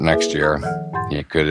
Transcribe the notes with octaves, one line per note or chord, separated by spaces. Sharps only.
A#3 E4 G#4 A#4 B4 E5
A#5 D#6 G6
D#3 F3 A4 F#5 F6
F#2 A2 F#5 C6 G6 A6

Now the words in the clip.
next year, he could.